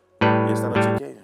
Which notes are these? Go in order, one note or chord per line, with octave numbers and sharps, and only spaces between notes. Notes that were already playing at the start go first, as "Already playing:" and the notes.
A2 G3 B4
A2 G3